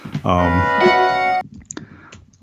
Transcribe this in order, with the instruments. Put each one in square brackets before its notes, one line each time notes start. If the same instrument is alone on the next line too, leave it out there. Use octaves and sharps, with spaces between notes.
[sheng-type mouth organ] C#4 D#5 F5 [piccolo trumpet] B4
[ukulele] F#4 E5 [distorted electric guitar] F#5